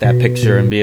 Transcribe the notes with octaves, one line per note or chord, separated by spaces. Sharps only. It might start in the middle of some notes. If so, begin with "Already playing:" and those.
B2
A#2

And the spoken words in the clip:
that picture and be